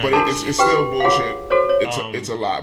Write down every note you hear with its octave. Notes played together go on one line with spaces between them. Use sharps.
D4 F#4 A4 A#4 A5
F#4 G4 B4 G5
F5
F4 F#4 G#4 C#5 F#5
F#4 A4 C5 C#5
C#5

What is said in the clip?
But it, it's it's still bullshit. It's Um, a, it's a lie.